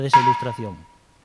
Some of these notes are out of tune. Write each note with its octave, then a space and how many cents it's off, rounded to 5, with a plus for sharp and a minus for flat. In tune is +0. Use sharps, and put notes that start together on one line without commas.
A#5 +35